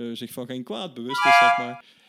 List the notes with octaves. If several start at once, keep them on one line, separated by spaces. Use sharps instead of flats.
F5 G#5 B5 D6 F6